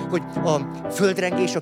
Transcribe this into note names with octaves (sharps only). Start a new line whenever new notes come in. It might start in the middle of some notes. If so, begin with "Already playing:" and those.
Already playing: C2 C3 E3 G3
C2 C3 E3 G3
B2 B3 D4 G4
B2 B3 D4 G4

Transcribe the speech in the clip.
hogy a földrengés a